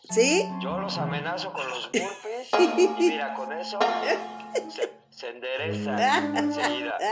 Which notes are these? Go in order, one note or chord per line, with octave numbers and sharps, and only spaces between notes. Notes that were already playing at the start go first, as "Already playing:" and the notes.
F#3 E5 A5 C#7
C4 C#4 C6
D#2
C#3 E3 G#3 C4
A3 A#3 G#4 G#5
F3 F4 F#4
G#2
D4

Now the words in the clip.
¿Sí? Yo los amenazo con los burpees y mira, con eso se, se endereza enseguida.